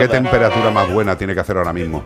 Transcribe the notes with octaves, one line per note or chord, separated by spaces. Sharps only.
F#3
F4 F#4 A#4 C5 D5
C5 C#5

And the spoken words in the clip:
¿Qué temperatura más buena tiene que hacer ahora mismo?